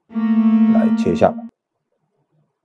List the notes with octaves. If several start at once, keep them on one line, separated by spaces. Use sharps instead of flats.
A3 A#3